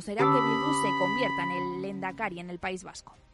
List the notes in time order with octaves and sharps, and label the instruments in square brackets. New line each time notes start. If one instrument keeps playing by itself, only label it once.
[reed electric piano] D3 C#4 A5 [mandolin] B3 D6 E6 [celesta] G4 [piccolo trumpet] B5